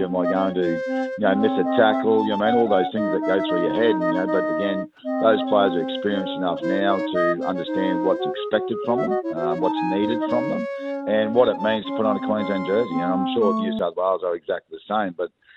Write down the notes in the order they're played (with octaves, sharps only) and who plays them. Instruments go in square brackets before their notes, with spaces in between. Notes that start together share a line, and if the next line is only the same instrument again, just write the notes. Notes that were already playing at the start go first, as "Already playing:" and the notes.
Already playing: [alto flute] C4
[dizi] D#5
C#5
C5
[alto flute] C4
C4
[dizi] C#5
D#5
E5
A5
A5
[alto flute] C#4 [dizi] F#5
[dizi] E5
F#5
[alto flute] D#4 [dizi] D#5
[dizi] E5
E5
D#5
C5
C#5
D#5
C#5
D#5
[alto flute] C4 [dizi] D#5
[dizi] C#5
D#5
C#5
C5
[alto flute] C#4
[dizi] C#5
[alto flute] E4 [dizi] C5
[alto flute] E4
[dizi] C#5
[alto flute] D#4
[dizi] D#5
[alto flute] C4
[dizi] C5
[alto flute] C#4 [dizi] C#5
[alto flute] D#4 [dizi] C5
[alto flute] E4
F#4
G#4
F#4
G#4
[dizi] C#5
[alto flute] F#4
[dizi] E5
[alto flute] F#4 [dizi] D#5
[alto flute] E4 [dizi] C#5
[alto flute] E4 [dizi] C5
[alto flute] F#4
[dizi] C#5
[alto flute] D#4
[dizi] A5
G#5
C5
D#5
C#5
[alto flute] C#4
[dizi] C#5
G#5
A5
[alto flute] C#4 [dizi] C6
[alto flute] C4 [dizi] C#6
[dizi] C6
[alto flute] C4
[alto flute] C#4 [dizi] C6
[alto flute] C4
[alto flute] A3 [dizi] C#6